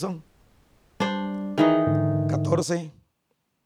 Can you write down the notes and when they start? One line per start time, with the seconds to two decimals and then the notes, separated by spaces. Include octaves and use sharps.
1.00 G3 D4 C5
1.58 D#3 E3 D#4 G#4
1.87 G#2 D3